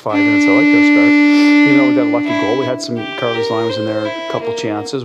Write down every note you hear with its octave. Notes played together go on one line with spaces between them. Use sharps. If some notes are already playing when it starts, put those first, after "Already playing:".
D4
E4
G4
A#4
C5
E4
A#3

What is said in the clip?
five minutes, I liked our start. Even though we got a lucky goal, we had some Carly's line was in there, a couple chances.